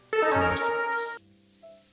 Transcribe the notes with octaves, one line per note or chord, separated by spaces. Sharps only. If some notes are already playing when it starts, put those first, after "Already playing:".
A4
D#4
C#4
A#4